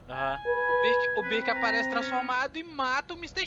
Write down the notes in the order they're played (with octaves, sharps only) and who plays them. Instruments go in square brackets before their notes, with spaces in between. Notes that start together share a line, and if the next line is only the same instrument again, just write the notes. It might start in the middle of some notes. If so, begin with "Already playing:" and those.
[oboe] G#5
[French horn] B4
[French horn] C4 [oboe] B4
[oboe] A#5
C#4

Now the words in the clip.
Aham. O Birk, o Birk aparece transformado e mata o Mr.